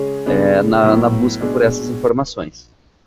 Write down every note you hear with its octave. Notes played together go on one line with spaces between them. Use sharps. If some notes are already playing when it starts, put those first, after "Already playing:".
Already playing: C#3 G#3 C#4 G#4
C#3 G#3 B3 D4
A2 F#3 B3
B2 G#3 D4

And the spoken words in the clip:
é, na, na, busca por essas informações.